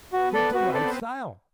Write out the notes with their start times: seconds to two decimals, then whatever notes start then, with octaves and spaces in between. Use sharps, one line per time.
0.13 B3 F#4 B4
0.33 A4 D5
0.53 C4 F#4 C5
0.74 A4 D5